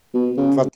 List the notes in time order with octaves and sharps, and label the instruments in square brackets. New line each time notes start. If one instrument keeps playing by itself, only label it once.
[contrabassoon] B2
C#3